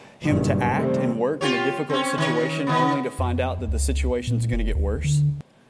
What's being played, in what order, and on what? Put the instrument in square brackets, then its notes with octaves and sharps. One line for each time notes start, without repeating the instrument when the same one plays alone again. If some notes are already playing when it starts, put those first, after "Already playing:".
[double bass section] F#1 G2 A#2 D#3 G3
C3 D#3 G3 A3 C4
[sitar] F4 G4 C#5
C4 C#4
D#3 C#5
D#3 B3
[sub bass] F2
C#2
A#2
F1
D2
D3